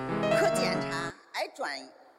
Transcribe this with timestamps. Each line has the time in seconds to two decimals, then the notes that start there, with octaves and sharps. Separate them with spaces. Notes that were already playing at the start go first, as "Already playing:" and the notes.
Already playing: C3
0.09 E3 G#3
0.23 D#5
0.31 D#3 E5
0.53 F#3 A#3
0.75 C#3